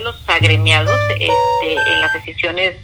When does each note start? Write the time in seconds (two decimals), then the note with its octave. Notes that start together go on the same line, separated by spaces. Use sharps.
0.41 G#2
0.86 D5
1.28 B4 C#5 A#5
1.77 A5 G6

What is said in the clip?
los agremiados este, en las decisiones